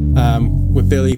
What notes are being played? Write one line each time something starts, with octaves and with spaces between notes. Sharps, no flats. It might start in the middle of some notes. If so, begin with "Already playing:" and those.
Already playing: D2 D4
C3
F#1
F#2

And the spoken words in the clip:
um, with Billy.